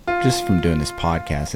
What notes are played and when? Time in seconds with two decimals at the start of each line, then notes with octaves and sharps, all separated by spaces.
0.07 F4